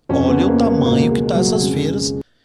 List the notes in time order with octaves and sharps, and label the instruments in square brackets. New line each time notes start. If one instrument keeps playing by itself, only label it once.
[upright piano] F2 C#3 C#4
B3
A#3
A#3
C#2 B2 A#3
G#3
F#3
F2 C#3 G#3